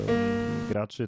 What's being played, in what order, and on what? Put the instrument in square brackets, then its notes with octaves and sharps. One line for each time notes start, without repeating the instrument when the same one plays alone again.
[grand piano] A#3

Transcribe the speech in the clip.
graczy,